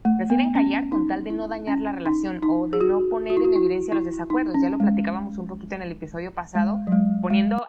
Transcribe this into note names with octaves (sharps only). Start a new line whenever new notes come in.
A3
B3
C#4
D#4
E4
C#4
D#4
D#4
G#4
F#4
F#4
E4
F#4
E4
E4
D#4
C#4
G#3
G#3
F#3
G#3
G#3